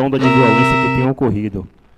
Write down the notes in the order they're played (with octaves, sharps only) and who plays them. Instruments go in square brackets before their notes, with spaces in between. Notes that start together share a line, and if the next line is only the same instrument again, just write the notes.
[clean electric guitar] C3 [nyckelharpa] A#4 E5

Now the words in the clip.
a onda de violência que tem ocorrido.